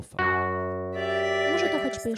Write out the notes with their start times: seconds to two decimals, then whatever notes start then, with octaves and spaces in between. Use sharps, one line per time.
0.19 F#2 F#4
0.94 G4 D5 E5